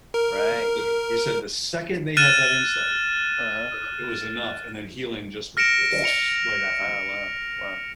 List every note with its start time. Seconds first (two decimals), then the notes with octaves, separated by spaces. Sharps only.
0.14 A#4
2.17 F6 F#6 A6 D#7 E7
5.57 F6 A#6 C#7 D7 E7
6.04 C#7 F7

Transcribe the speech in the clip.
Right. He said the second they had that insight, Uh huh. it was enough, and then healing just was whoosh right after. Wow. Wow. Wow.